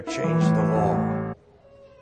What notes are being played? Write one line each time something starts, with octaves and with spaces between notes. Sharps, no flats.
E4
E3
A2
A3
A1
A2